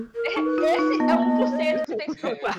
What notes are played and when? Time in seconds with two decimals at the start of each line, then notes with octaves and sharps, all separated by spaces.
0.16 A#4
0.36 D#4
0.44 B4
0.58 F4
0.72 B4
0.79 D#4
1.00 B3 D#5
1.11 A#3
1.22 B3
1.28 D#5
1.51 C#5
1.56 D#5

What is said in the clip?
esse é 1% que você tem que se preocupar.